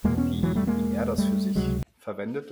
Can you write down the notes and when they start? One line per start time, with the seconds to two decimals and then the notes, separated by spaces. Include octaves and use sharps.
0.04 E2 B2 G#3 A#3
0.18 B3 C#4
0.43 E3 F#3
0.55 G3 A3
0.67 G#3 A#3
1.18 G3 A3
1.55 C#2 C3 F#3 G#3